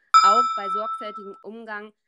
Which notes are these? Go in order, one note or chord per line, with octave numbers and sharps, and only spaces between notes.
E6